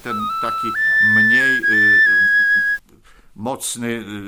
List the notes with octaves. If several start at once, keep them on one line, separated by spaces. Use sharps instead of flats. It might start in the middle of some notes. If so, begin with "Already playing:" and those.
E6
D#6
E6
A6
G#6
G#6
A6
G#6